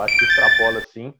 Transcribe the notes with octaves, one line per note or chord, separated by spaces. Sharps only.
D7
G6
A6